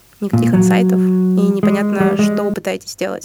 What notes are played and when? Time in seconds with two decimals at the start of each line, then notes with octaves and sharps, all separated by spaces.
0.33 A#2
0.54 F#3
1.63 G#3
2.00 G3
2.19 G#3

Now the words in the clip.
никаких инсайтов, и непонятно, что вы пытаетесь сделать.